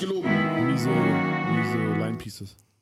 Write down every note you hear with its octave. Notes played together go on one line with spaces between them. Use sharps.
D#3 G#3 B3 E4
E4
D#3 F#3 A#3 C#4 F#4
E3 B3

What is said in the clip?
gelogen. miese, miese Line Pieces.